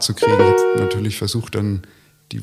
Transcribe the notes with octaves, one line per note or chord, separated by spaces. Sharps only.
A#4
B4
F#4 A#4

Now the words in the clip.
zu kriegen. Ich habe natürlich versucht, dann die